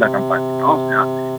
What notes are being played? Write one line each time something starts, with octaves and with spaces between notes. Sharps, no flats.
C3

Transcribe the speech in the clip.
la campaña, ¿no? O sea,